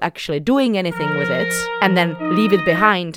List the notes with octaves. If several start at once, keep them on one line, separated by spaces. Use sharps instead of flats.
F3 A#4
F3
D#4 D#5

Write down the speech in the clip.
actually doing anything with it and then leave it behind